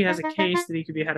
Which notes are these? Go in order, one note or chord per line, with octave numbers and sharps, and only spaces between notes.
D#4
D#4
D#4
F4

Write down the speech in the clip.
has a case that he could be ahead